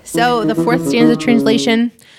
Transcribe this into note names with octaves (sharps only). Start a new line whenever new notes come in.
E3
D#3
E3
E3
C#3
D#3
C#3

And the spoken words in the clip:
So the fourth stanza translation.